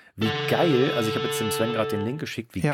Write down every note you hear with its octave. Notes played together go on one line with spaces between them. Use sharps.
A4 F#5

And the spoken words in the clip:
wie geil, also ich habe jetzt dem Sven gerade den Link geschickt, wie Ja.